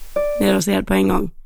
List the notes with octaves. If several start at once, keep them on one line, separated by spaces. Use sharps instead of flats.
D5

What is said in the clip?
nere hos er på en gång.